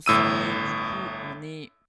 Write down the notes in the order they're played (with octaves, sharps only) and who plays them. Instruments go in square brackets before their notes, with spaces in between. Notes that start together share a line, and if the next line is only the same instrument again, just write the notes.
[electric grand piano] G1 A2 E6 D#7